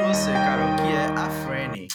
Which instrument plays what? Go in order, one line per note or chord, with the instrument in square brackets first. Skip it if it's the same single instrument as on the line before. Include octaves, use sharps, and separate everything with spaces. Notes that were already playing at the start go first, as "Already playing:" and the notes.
Already playing: [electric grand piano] G3 D#5
D#2
D#2 G5
D#3
D#3